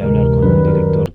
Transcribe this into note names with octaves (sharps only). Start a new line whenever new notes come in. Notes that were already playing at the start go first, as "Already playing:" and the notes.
Already playing: D2 C3 E3 G#3 A#4
F#2 D#3 G3 B4
A#4